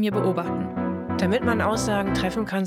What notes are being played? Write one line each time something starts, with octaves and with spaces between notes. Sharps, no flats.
B2 F#3 C4 E4
F#2 F#3 B3 E4
F#2 F#3 B3 E4
F#2 F#3 B3 E4
F#2 F#3 B3 E4
C2 B2 G3 C4 E4
C2 B2 G3 C4 E4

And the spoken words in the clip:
mir beobachten. Damit man Aussagen treffen kann,